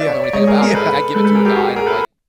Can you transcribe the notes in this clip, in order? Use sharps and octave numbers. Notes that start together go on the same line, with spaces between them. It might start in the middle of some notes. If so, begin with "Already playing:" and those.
Already playing: D5 E5
C#5
D5
G#3 C#5 D#5
G#4 A#4
G#4 A#4
A4 B4
G#3 A4 B4
A4 B4
G#4 A#4
G4 A4
F#4 G#4
G#4 A#4
A4 B4